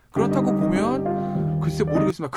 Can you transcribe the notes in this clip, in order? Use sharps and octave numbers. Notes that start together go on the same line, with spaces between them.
G1 G2 D3 G4 G5
D#4 D#5
D#4 D#5
D#4 D#5
G1 G2 D3 G4 G5
F4 F5
D#2 D#3
D5
D3 D#4 D#5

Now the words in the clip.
그렇다고 보면 글쎄 모르겠습니다.